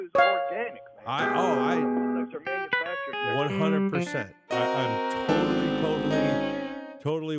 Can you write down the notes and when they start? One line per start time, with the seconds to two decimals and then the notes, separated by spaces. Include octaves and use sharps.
0.15 C#5 F5
1.19 B2 G#3 G4
2.47 G4
2.73 B4
2.86 C#5
3.13 G#4
3.50 G3
3.95 F3
4.07 D4
4.51 C4 F#4 A#4 D#5
5.29 G#1 B3 D4 A4
6.11 C#4 D#4 D#5